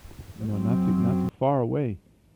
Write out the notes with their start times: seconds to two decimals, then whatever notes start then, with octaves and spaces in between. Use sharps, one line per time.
0.47 F#2 F#3 C4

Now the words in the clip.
You know, not too not too far away.